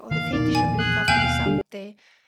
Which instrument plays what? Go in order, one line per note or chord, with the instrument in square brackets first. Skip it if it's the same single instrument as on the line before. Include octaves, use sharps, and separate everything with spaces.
[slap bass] D#3 E3 A#3 [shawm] F5
[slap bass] A#1 E2 B2 [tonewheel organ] D#3 [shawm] D5
[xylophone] G#5
[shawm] G#4 [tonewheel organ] F#6
[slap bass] D#2 B2 A#3 [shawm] F5 [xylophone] G5 G#5 G6
[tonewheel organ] D3 G3